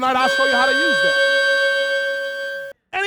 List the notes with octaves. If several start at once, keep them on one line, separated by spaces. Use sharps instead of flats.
C#5 G6